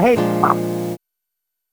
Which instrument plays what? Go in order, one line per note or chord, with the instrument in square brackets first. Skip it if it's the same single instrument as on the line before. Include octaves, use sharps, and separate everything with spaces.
[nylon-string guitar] A#2 F3 G#3 D4 F4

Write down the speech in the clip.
Heippa!